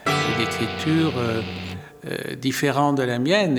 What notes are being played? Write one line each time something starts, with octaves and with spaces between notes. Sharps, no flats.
F#2 D3 F3 A#3 B3 G4 E5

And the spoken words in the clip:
une écriture euh, euh, différente de la mienne.